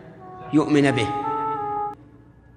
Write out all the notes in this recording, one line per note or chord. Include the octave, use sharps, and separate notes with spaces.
F#4
G#4
A4
G#4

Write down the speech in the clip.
يؤمن به.